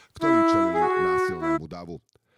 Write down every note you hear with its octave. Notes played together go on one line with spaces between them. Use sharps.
E4
G#4
F#4
E4